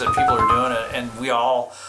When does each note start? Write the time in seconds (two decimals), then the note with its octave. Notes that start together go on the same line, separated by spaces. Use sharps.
0.06 D#6
0.17 F#5
0.28 E6
0.39 C6
0.50 D#6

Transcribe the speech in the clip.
that people are doing it, and we all